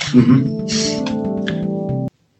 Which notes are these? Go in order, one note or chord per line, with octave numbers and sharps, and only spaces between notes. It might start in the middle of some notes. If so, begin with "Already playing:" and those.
D3
E3
A3
A3
G3
A3
D4
C4
A3
G3
G3
E3
G3
C3